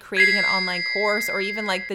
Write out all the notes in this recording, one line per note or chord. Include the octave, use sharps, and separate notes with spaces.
G#6 B6 C7